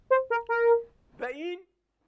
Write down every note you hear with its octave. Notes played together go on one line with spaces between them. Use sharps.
C5
A#4
A#4